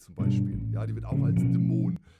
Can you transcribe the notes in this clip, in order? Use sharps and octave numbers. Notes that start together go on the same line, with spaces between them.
G2 B2 G3 D4
A1
A2 C#3 F3
B2 F3 C#4